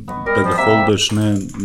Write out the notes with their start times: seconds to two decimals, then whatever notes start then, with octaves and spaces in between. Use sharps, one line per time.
0.08 B3 D#5 C#6
0.26 G3 A#4
0.44 F3
0.58 C3 A#3 G4 E5